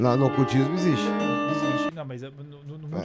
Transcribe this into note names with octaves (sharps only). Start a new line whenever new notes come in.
D4
G#4
F4
G4
G4
D#4
D4
G#3
A#3
D4
D#4
D4